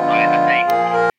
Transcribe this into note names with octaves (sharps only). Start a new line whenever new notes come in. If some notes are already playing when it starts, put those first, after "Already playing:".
Already playing: D3 F3 G#3 B3 F4
A#2 F3 A#3 G#4
A#4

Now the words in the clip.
but I think